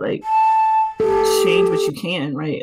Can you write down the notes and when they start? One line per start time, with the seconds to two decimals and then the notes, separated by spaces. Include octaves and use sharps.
0.23 A5
1.00 G4 A4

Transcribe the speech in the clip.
Like change what you can, right?